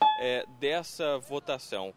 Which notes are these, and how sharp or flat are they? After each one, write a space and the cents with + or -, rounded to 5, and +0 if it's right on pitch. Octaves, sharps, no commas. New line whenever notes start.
A5 -40